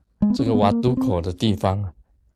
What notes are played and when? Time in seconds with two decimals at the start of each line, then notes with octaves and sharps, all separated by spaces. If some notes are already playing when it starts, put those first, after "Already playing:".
0.22 G#3
0.30 B3
0.39 C#4
0.46 C4
0.55 B3
0.62 A3
0.71 A#3
0.87 B3
0.97 C4